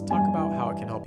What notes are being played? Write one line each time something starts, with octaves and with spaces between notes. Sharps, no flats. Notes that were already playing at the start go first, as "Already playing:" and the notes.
Already playing: G2 E3 G3
G2 G#5
E3